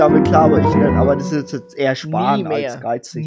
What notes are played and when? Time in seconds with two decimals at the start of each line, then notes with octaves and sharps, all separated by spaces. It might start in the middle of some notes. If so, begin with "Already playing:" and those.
Already playing: F4
0.09 D#3 G3 C4
0.25 G2
0.41 D#3 G3 A#3
0.56 G2 E4
0.65 A#4
0.72 D#3 G3 A#3 B4
0.88 E2 B4
1.04 F#3